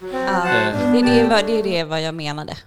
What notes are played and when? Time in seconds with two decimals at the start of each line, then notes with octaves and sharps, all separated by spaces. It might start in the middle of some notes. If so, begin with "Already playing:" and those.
Already playing: F#3
0.13 C4
0.43 F#4 C5 F#5 A5
0.73 B3 D4
1.02 G4 D5 A5
1.33 A3 D4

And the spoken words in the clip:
Ja, Eh, det, är det, var- det är det vad jag menade.